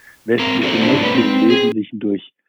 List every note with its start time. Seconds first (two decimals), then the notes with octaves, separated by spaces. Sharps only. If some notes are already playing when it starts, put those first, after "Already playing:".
0.39 C4 A#4
0.63 F#4 A4 C5 D5
0.81 G#3 C4 D4 E4 F4
1.02 A#3 C#4 B4
1.15 C4
1.50 G#4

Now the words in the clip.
westliche Mächte, im Wesentlichen durch